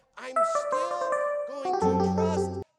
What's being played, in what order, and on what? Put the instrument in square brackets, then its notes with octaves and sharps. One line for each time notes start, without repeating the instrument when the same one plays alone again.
[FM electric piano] E5
D5
C5
D5
C5
D5
F#4
G4
F#2 F#3 C4 A4
G4
A4
G4